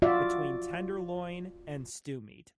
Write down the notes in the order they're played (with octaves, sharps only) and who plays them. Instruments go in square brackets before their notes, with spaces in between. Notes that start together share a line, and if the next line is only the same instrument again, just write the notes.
[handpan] F4 F#4 D5 E5